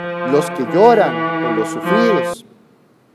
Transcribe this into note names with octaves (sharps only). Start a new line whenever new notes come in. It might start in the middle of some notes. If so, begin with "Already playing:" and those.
Already playing: F3
E3
F3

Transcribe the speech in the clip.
los que lloran o los sufridos.